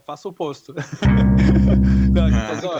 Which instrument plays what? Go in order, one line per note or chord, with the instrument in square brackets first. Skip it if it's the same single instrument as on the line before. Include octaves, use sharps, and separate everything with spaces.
[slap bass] C2 A#2